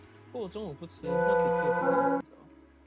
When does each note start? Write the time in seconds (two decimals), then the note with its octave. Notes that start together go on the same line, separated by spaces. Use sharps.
1.04 F3 B4
1.82 C#4